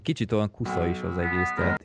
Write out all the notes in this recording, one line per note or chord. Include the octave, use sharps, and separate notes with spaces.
B1
B3
E2 G#3 A#4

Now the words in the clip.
kicsit olyan kusza is az egész, tehát